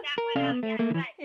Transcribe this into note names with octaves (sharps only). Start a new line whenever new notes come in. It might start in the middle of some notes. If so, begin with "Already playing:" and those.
A#4
C3 C#4 A4 D5 F5
B3
A3
A3 A#3
D#3 E3